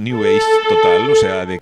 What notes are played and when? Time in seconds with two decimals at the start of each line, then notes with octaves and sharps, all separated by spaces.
0.15 A4